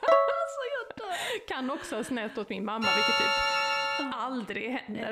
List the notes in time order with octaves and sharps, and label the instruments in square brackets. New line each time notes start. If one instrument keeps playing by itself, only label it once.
[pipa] C#5 E5
[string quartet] C#5 A5 E6 F6